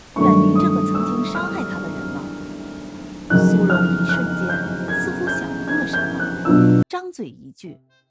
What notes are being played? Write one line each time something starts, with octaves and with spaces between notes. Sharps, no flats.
G2 D#3 F#3 A3 D4 C#6
D#6
E6
F6
F2 C#3 F#3 A#3 D#4 F#6
F6
F#6
G6
G#6
G6
G#6
G6
F#6
B2 F#3 B3 D4 F4 E6